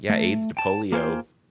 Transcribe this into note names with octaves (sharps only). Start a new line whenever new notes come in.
A3
G5 A5
A#3 F4 G#4 A4 C5 G5